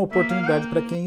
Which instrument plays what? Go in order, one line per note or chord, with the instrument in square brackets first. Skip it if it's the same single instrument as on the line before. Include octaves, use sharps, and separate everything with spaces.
[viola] A#3 [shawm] E5
[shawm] F5
F5
G5